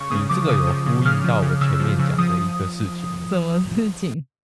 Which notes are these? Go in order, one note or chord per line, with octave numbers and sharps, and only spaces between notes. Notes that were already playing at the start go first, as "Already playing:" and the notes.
Already playing: C#3 C#6
C#3 D#6
F3 D6
C#3 D#6
F3
C#3
C#3 F6
F3
C#3
C#3 E6
F3
C#3
F3 D#6